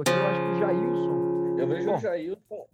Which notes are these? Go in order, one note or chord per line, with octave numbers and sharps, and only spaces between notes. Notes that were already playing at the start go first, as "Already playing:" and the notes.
C#3 F3